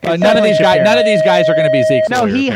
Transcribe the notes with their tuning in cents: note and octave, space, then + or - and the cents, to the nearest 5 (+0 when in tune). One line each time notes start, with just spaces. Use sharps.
D#5 +20